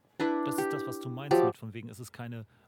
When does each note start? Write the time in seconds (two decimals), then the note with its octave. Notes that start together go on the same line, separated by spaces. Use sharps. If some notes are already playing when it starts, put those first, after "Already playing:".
0.20 D4 E4 B4
0.58 G4
1.31 F3 F#3 G4 D5